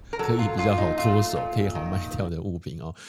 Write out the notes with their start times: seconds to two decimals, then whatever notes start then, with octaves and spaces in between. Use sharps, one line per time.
0.13 A#4
0.19 F#3 A4
0.39 F4
0.58 A#2 F4
0.78 D#4
0.98 A3 F4
1.36 A#2
1.75 D#3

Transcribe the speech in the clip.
可以比较好脱手，可以好卖掉的物品哦。